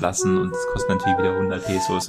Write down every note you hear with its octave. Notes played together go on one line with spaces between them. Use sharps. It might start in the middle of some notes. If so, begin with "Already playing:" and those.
F#4
B4
B4
G5
A#4
E5
A5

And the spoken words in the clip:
lassen und das kostet natürlich wieder 100 Pesos.